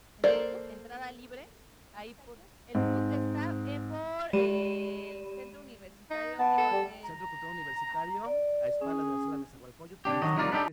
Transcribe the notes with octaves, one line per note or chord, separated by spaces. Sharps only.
A#3 A4 C5 D5
G#2 C4
G#3 G4 D5 B5 D#7 E7
D#4
B3 A5
A4
G3
A#5
D5
C#4 G#4
C3 D4 G4
D#3 F#3 D#5
C2 D#4 F4 A#4 D5
B3 D4 D#4 G4 A4